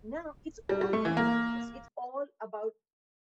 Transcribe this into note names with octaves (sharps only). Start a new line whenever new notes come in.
G3
G3
A3
E3
A#3